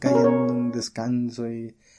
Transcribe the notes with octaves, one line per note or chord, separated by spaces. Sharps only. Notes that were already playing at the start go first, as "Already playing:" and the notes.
C#4
A#4
C#5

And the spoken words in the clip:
cayendo en descanso y,